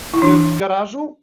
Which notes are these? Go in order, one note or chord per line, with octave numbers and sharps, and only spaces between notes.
E4
E3 D4